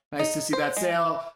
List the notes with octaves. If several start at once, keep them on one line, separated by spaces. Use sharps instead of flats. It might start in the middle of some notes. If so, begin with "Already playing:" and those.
D#4
C5
G#3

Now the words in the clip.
Nice to see that sale.